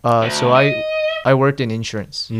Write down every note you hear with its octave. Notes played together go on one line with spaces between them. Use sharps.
D2
D#5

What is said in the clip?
Uh, so I I worked in insurance.